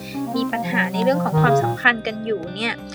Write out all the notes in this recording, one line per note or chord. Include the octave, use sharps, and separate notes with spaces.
C#4
A#3
C4
A#3
F3
F#3
F#3
F3
D#3
C#3
A#2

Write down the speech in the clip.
มีปัญหาในเรื่องของความสัมพันธ์กันอยู่เนี่ย